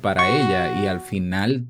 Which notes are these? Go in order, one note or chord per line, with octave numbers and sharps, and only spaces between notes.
F#4 C#6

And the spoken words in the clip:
para ella y al final